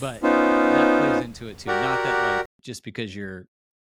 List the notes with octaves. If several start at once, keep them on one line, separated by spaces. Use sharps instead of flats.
B3 C#4 D#4 F4 C5
F#4 G4 A#4 D5 F#5 A#5